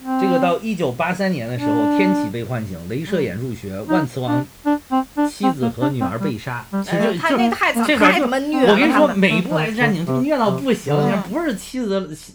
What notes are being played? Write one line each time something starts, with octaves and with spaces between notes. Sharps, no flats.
C4
D4
D#4
D4
D4
C4
D4
C4
A#3
D4
C4
G3
G3
A3
A#3
A#3
D4
C4
A#3
C4
A3
F3
D#3
D3
C3
C3
D3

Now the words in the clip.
这个到一九八三年的时候，天启被唤醒，镭射眼入学，万磁王妻子和女儿被杀。其实他就那太惨，太他妈虐了。我跟你说，每一部 X 战警就虐到不行，你看嗯不是妻子